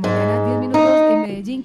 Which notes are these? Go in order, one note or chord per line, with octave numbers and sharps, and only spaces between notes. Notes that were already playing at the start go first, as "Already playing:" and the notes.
G#2
D#4